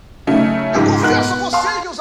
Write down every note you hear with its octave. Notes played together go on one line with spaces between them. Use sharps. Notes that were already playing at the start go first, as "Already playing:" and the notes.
C#3 F#3 A3 C#4 D#4
G#2 C#3 F3 G#3 G4
G#2 B2 A#4 F#5 F#6
B3
F5 A5 C6